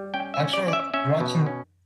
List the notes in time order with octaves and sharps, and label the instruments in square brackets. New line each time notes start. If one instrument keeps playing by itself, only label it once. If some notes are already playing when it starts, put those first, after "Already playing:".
Already playing: [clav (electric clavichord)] G3
C#4 G5
E5
C#4
D5
C#4 D5
E5
C#4 E5
B2
C#4